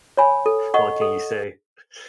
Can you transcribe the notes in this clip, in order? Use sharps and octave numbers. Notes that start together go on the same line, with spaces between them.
C#5 G#5 B5
A4
D#5 F#5 C#6
A4